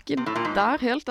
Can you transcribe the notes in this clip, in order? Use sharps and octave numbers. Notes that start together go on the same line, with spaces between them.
C3
A2
A#2
G#2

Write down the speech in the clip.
ikke der helt